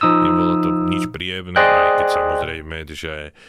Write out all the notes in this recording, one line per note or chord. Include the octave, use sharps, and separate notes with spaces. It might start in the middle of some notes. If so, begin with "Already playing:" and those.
F3 D#4 D#6 E6
G#4 C5 D5 D#5 G5 F#6